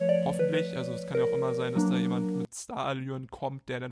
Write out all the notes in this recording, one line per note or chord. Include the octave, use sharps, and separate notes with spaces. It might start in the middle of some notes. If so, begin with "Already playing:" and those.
Already playing: F3 A3 B4 C#5
D5
B4
B4
A#4
F#3 A#3 D4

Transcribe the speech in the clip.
hoffentlich. Also es kann ja auch immer sein, dass da jemand mit Starallüren kommt, der dann